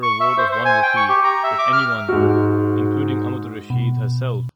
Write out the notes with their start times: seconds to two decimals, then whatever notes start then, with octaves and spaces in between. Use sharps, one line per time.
0.03 C#6
0.20 E5
0.38 C5
0.51 C5
0.65 G#5
0.83 G5
0.96 C#6
1.09 G4
1.24 A#5
1.44 E5
1.59 D6
1.73 F6
2.09 G#2 F#4
3.70 B2